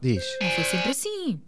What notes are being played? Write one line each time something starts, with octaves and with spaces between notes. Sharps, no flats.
C5
D5 G#5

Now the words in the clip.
Diz. Não foi sempre assim.